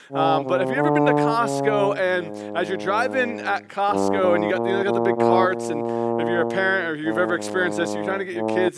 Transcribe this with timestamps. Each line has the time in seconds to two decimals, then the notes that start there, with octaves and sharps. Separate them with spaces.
0.12 C#3
0.44 C3
0.76 D3
1.39 C#3
2.02 G#2
3.90 G2
4.21 G#2
4.53 A#2
4.85 A#2
5.17 A#2
5.47 A#2
7.04 A2
7.37 G#2
8.32 A2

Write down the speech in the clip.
Um, but have you ever been to Costco and as you're driving at Costco and you got, you know, got the big carts, and if you're a parent or you've ever experienced this, you're trying to get your kids